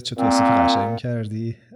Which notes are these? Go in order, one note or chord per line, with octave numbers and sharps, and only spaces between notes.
A#2 C4